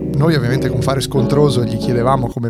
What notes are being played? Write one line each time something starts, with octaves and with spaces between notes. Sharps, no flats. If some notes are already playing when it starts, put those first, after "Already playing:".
Already playing: C#2 C3 D#3 F#3
C#2
C3 D#3 F#3
G#1
G#2 F#3 A3 C#4
G#1
G#2 F#3 A3 C#4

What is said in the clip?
noi ovviamente con fare scontroso gli chiedevamo come